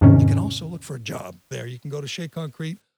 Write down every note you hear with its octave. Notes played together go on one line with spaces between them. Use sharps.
E2 G#2 C3 D#3 C#4